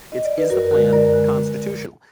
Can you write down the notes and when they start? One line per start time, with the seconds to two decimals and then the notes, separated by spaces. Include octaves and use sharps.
0.12 D#5
0.25 D5
0.38 B4
0.50 F#2 F#4 A#4
0.71 D3 G#3 A#4 D5
0.93 F#2 A#4 D5
1.13 D3 G#3